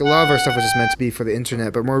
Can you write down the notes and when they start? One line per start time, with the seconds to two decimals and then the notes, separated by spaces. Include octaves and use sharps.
0.06 F#5
0.49 F#5
0.57 G5